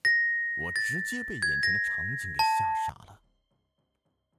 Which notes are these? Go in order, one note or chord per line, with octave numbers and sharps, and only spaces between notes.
A#6
A6
G#6
A#6
A5